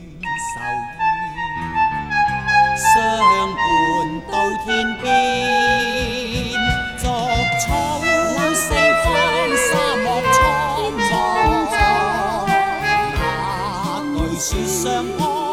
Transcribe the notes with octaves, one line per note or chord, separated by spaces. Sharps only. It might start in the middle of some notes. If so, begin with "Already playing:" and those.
A#5
G#5
A5
A#5
A5
G#5
G#5
A5
C6
A#5
A5
F#5
G5
G#5
F#5
F5
E5
D#5
E5
D5
C#5
C5
A#4
A4
G#4
G4
G#4
A#4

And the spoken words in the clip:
愁怨，相伴到天边。作草四方，沙漠苍茫，哪惧雪上扑